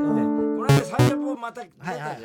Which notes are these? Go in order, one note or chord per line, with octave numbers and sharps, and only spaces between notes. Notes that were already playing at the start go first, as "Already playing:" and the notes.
Already playing: D4
A3
A4
C#3 C#5
B2 D4